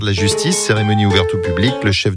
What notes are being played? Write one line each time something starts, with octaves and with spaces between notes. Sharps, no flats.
A3
G#3
C#6
G5
A4
C5
C#4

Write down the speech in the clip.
de la Justice. Cérémonie ouverte au public. Le chef